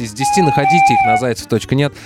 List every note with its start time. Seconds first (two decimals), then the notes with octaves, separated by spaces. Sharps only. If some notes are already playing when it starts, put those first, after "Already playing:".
0.21 G#5
0.63 G5
0.88 G#5
0.97 G5
1.04 F#5